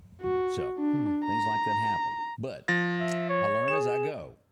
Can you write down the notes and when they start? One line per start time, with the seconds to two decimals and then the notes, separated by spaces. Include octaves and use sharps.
0.22 F#4
0.79 D4
1.25 A#5
2.68 F3 A6 A#6
3.00 E5
3.29 C#5
3.68 G#4 E7